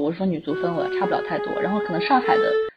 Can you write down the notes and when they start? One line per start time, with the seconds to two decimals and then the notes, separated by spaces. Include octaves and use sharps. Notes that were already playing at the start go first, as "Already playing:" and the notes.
0.49 F#4
0.77 F#4
1.06 G#4
2.23 A4